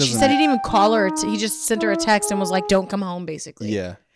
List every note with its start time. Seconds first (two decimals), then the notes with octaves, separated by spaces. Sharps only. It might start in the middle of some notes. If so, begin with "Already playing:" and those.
0.18 G5
0.68 D#4
1.77 E4
2.18 G#4